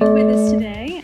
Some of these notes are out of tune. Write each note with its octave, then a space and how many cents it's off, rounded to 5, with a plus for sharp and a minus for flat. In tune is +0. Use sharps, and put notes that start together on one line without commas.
A3 -40 D5 +0